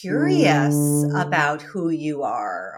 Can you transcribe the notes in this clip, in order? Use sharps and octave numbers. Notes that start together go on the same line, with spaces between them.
D3